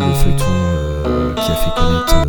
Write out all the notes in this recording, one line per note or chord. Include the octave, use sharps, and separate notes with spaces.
C#3
C5
B1
A3
B3
E4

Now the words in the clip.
le feuilleton euh, qui a fait connaître